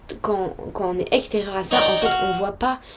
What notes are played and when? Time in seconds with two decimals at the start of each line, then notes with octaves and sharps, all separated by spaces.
1.71 D#4 C#5 D5 G5 A#5
2.02 F#4 F5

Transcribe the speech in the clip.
quand, on est extérieur à ça, en fait, on voit pas